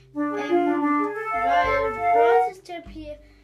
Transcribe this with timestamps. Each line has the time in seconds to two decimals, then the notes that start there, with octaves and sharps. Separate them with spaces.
0.14 D4
0.30 G#4
0.48 F4
0.64 D4
0.80 D4
0.97 G#4
1.13 A4
1.30 F5
1.48 C5
1.64 A4
1.81 A4
1.97 F5
2.14 A#4
2.30 F#5